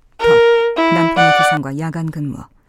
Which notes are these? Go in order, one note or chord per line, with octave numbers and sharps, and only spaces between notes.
A#4
E4
D5 F#5